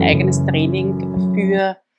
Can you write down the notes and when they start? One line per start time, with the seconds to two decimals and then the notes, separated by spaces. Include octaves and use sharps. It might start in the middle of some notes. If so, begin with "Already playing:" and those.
Already playing: F#2 E3 A3 C#4
0.13 C#3
1.17 F#3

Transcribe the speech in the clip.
eigenes Training für